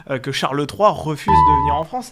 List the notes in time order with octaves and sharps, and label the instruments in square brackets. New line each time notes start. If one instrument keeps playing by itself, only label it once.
[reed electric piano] D#2 A5 [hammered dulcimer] B5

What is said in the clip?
que Charles III refuse de venir en France.